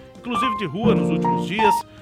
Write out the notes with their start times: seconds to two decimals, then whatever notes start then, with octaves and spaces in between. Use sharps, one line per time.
0.35 D6
0.43 C6
0.83 D3 F3 A#3 D4
1.24 A#5
1.59 A5
1.64 A#5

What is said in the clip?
inclusive de rua nos últimos dias.